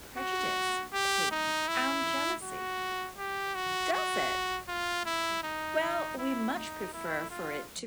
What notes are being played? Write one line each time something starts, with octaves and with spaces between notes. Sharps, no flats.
F#4
G4
D#4
E4
F#4
G4
F#4
F#4
F4
E4
D#4
D#4
E4
D#4
E4
F4